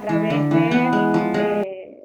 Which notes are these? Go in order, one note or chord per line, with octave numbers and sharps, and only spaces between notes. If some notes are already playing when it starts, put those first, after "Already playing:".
Already playing: G#3
E3
D3
E3
B3
G#3
F3
G#3